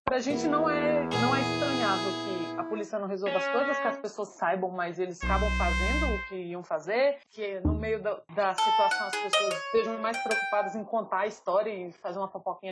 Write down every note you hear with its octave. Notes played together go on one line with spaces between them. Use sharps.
E2 A#3 B3 E4 F#4
A#2 B3 G#4 G#5
C#4
B1 C5
D#2
A4
F#5
G#4
D#5
C#5
G5
G5